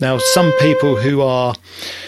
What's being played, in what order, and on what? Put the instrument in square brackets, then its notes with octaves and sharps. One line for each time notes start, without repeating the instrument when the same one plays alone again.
[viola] C5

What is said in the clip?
Now, some people who are